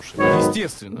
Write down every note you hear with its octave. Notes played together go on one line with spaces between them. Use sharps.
G#2 D#3 F#3 B3 C#5